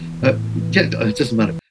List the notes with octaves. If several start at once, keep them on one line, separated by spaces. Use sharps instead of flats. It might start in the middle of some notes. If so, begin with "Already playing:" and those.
Already playing: E3 B3
A2
E3
B4
E3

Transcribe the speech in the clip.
yeah, it doesn't matter.